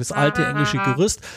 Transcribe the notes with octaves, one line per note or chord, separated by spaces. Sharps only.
G#3
B3
G#3
G3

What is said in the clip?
das alte englische Gerüst,